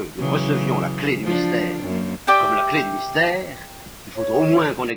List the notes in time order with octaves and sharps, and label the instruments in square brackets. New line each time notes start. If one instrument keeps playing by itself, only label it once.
[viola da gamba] C#3 E3 F#3
F3 D4
F#2 A#3
[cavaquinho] G4 D5 E5 G5
[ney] C#5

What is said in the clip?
nous recevions la clé du mystère comme la clé du mystère, il faut au moins qu'on ait